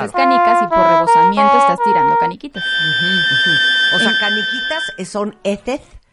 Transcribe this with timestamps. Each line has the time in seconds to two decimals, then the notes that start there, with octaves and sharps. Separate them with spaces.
0.15 F4
0.72 E4
1.08 A#4
1.38 C#4
1.80 A#4
2.60 G6 A6